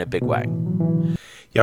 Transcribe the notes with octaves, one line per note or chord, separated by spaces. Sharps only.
B2
B2
A2
E3
F#3
E3
D3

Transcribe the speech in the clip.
a big way. Yeah,